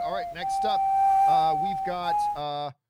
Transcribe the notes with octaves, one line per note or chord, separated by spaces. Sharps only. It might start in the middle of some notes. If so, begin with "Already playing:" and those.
Already playing: F5
G5
G#5